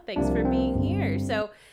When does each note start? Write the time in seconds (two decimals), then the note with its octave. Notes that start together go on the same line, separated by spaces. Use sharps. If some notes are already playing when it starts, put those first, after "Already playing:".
0.16 C2 C3 F3 A#3 D4
0.45 C4
0.74 G1 G2 D3 G3